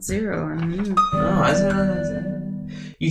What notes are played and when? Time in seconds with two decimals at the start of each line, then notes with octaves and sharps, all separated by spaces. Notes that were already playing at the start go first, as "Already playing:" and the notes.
0.97 D#6
1.13 D#3 G3 B3 D5
1.70 F#6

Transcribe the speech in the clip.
zero. mm. Oh, I see. You